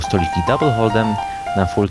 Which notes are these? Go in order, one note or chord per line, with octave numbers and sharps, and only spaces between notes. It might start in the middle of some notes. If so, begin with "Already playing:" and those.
G5
G5
A#5
C6
F5
A#5
A5
G5
F5